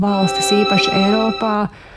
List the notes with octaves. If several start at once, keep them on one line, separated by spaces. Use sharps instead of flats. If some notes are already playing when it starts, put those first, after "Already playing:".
G4 E6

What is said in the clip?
valstis, īpaši Eiropā,